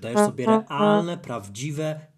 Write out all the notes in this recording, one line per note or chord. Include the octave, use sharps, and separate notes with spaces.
G#3
A3
G#3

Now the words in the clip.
dajesz sobie realne, prawdziwe